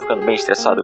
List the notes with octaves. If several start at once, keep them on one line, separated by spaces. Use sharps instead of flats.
G#4
G4
G#4
G4
A#3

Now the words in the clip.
ficando bem estressado